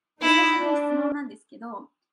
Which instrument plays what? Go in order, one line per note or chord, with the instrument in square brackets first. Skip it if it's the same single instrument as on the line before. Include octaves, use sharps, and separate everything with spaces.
[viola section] D#4 [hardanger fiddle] E4
[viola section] D4